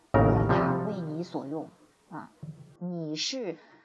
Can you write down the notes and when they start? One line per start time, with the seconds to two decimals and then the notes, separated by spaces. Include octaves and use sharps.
0.14 A1 D#2 C#3 A#4
0.49 C3 F3 G3